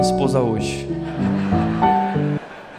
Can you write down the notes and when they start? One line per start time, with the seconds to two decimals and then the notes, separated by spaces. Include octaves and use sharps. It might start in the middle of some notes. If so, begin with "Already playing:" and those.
Already playing: B1 F#3 D5 F#5
0.25 C#3
0.57 C#2
0.88 E3
1.19 G2
1.52 A1
1.82 G3 F#5 A5
2.14 D3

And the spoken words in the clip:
esposa hoje. Né?